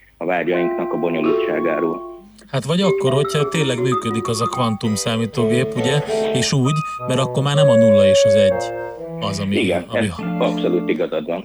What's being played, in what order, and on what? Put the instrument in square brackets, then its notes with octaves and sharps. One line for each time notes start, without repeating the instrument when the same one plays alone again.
[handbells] F4 E5 G5
[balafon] F#4 G#4 A4 [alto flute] C#6
[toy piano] G4
E5
E6
G#4
E4
F#4
D#6
F4
C#6
D#6
G5
[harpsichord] G2 B5 D#6
A2 D3
F3 B3 D4 A4 C#5 D#5
C2 G#2 D3 G3 A3 G5
[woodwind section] D#6
B2
C#5
A#2 C5
E3
[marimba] F3 [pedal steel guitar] A3 D4 F5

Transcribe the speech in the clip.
a vágyainknak a bonyolultságáról. Hát vagy akkor, hogyha tényleg működik az a kvantum számítógép, ugye, és úgy, mert akkor már nem a nulla és az egy az, ami... Igen, ami... abszolút igazad van.